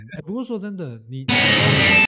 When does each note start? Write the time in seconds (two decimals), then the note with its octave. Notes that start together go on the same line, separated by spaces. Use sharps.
1.29 B3 C#4
1.44 D#4 C5
1.59 B2 D3
1.72 F2 G3
1.90 A5